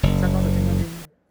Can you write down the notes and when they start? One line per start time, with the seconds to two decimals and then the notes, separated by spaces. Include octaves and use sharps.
0.03 F#1